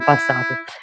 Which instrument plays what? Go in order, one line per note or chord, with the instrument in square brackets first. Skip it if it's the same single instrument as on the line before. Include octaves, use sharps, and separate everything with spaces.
[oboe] E4